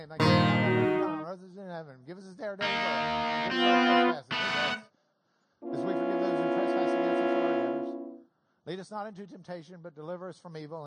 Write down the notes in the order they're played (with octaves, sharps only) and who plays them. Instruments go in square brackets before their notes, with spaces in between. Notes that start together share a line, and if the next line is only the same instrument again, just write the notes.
[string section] G2 F3 [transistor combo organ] A#2 [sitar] D#3 [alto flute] C6
[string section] D#4 [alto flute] F#4
[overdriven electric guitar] A#3 D#4
[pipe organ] B3 F4 [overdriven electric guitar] C4
[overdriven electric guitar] A3 B3 [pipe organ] F#5
[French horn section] B3 C#4 E4 F4